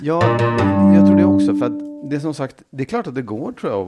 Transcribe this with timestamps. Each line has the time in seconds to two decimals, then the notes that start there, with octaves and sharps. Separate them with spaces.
0.21 A#2
0.39 A#2
0.58 G2